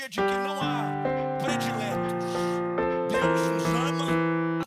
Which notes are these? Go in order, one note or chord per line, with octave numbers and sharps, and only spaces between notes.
G3 G4
D3
C4
A#2
F3
F3
C4 A4
C5
E3 A#4
E3
E3